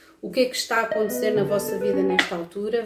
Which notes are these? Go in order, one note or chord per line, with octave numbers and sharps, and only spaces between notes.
D#5
B3
D3
A4
A4
B4
C#4
G#5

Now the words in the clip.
o que é que está a acontecer na vossa vida nesta altura.